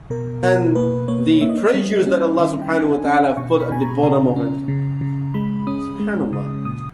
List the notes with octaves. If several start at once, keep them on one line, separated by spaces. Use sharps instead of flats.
B2 A#4
B2 A#4
A#3 B4
A#3 C#5
A#3 E5
D#5
C#5
D#5
G3
C#4
D#3
G5
C#4 G#5
C#4
B2 C#6
B5
B2 G#5
A#5
C#3
C#4
C#3
C#3
G#3 B5
C#4 D#6
G#3
C#3 D#6
A#2 D#6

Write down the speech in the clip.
and the treasures that Allah subhanahu wa ta'ala put at the bottom of it. Subhanallah.